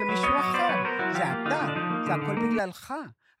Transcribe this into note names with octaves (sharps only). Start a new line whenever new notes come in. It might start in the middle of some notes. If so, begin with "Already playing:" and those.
Already playing: B4
F#3
B3 C#5 D#5
F#3
B3 C5 D5
F#3 B4 C#5
B3 A#4 C5
F#3 E4 F#4
F3 F4 G4
A#3
D3 D#4 F4
D3
D4
F3 D#4
A#3
D3
D3
A#3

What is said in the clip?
למישהו אחר. זה אתה, זה הכל בגללך,